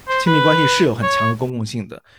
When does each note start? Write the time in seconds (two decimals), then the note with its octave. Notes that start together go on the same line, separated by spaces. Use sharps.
0.08 C5
0.27 B4
1.03 C#5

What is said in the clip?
亲密关系是有很强的公共性的，